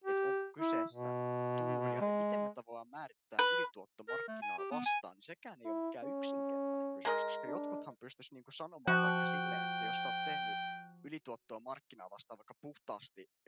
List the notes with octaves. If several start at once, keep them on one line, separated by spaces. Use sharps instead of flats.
G4
E4
B2
G#3
B4
A#4
A3
G#5
G4
B3
G#5
E4
C#4
G#3 A#4 D#5
D4
F3 F#4 G5 F#6